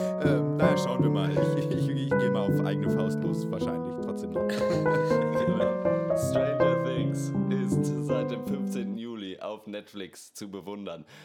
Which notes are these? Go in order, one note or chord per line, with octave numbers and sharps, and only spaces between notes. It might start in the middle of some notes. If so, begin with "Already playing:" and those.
Already playing: F#3 C#5 D#5
D3
F#3 C5 D5
D3
E3 B4 C#5
C#3
G3 B4
D3
A3
E3
B3
G#3
G#3 C5
C5
D#3
B4
A#3 C5
C5
F#3
C5 D5
E3 C5 D5
C#5 D#5
C3
C#5 D#5
E3 C5 D5
C#3
G3
D3
B3 C5
G3